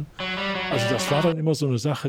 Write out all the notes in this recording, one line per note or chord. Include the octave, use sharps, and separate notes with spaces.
F#3
G3
F#3
G3
F#3
G3
F#3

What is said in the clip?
Mhm. Also das war dann immer so eine Sache.